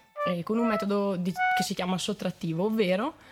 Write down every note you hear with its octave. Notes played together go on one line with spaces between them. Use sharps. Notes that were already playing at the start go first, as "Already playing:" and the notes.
D5
E5
F#5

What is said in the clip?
eh, con un metodo di- che si chiama sottrattivo, ovvero